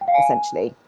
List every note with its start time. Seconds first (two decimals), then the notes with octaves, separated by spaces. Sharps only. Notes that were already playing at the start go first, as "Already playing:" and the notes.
0.01 G5
0.08 F5
0.14 G#5